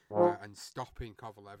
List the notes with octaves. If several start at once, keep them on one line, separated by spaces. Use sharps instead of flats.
G#2 F3